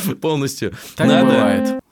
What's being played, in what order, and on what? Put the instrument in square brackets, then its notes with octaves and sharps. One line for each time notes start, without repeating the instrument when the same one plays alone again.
[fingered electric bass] A3 [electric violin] C4